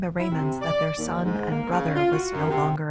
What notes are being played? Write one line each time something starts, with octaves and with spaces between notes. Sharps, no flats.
E4
C3
D5
D#2
G#2
A#3
C#3
F4
F#4
F#2
C3